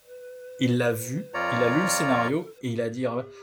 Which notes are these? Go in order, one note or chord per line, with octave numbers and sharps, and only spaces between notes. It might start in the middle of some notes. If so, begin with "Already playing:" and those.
F2 F4 C#5 D5 A#5